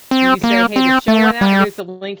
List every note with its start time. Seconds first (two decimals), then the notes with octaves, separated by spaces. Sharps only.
0.11 C4
0.44 A#3
0.76 C4
1.08 A3
1.41 G3